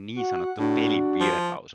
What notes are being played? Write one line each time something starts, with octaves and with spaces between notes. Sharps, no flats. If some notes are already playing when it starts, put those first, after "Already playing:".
F#4 F#5
A2 D4 F#4
F3